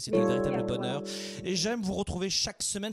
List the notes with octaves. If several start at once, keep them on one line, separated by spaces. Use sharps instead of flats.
G3 D#4 F4 A4 C#5